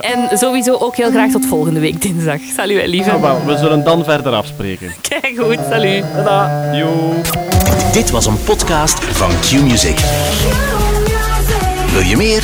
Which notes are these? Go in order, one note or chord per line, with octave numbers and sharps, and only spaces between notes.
B3
C4
F#3
F3
E3
D#3
D3
D#3
C#3
D3
E3
D#3
D3
D3
D3
D3
D#3
E3
F3
F#3
G3
F#3
F3
E3
D#3
D#3
D3
G#3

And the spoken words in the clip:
En sowieso ook heel graag tot volgende week dinsdag. Salut, lieve. Ah, wel, we zullen dan verder afspreken. Kijk goed, salut. Tada. Yo. Dit was een podcast van Q-Music. Wil je meer?